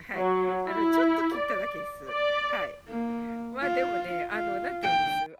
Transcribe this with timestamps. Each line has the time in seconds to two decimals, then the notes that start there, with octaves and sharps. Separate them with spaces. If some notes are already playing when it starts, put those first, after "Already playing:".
0.15 F#3
0.67 E4
1.35 D5
2.08 D5
2.88 A#3
3.62 F4
4.33 F4
4.83 G5